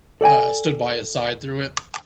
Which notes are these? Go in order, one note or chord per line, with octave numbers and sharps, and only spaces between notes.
A4 D5 G5 G#5